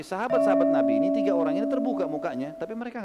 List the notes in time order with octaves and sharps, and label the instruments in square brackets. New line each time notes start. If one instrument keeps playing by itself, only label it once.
[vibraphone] C#4 D5 [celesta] E5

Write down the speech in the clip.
sahabat-sahabat Nabi ini tiga orang ini terbuka mukanya tapi mereka